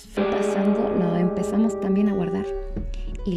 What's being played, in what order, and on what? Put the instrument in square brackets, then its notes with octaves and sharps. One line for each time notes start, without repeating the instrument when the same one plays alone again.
[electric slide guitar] A2 G#4 D5 [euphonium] G#3 [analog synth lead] G4